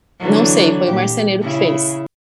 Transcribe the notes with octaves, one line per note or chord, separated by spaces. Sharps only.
D3 E3 F#3
A#2 G4
C#3 E4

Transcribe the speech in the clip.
não sei, foi o marceneiro que fez.